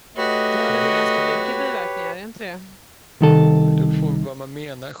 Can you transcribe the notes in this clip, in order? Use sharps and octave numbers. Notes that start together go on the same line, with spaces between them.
A3 F#4 G4 B4 C#5 D#5
C2 D#3 A4